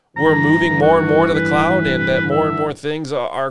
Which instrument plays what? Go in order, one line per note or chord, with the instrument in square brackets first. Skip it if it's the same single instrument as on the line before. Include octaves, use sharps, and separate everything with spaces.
[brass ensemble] A1 G2 E3 [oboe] A#5
[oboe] F#4
B4
E5